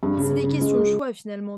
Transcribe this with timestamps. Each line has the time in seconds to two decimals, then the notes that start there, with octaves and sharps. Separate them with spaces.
0.03 G2
0.17 C#3
0.61 G#3